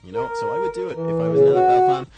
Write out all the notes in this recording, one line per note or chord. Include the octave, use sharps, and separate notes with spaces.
A#4
E3
C#3
F#4